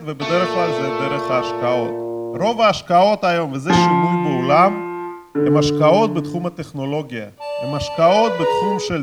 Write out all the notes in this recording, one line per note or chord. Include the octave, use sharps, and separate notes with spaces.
A#2 A3
F3
D3
D5 A5
B4
G#4 A#5